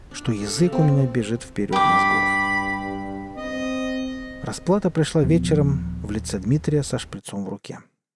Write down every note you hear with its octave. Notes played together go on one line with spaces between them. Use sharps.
D4
A4
C#3
C4
G2 G4 B5 D6
C4 D#5
D#1 F3 B3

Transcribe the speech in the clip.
что язык у меня бежит вперед мозгов. Расплата пришла вечером в лице Дмитрия со шприцом в руке.